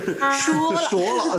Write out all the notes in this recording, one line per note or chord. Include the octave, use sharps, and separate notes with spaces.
C#4